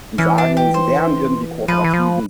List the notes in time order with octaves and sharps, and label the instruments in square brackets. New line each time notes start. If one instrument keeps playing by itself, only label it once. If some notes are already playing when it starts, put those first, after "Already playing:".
[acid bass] E3 [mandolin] C#4
[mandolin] D4
G4
C5
[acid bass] F3 [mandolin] B4
[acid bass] E3
F3